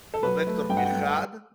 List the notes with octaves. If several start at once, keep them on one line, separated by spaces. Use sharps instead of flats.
A4
F#3 B4
A3
G2 G5
F#5
G5
G2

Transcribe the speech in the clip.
בוקטור אחד,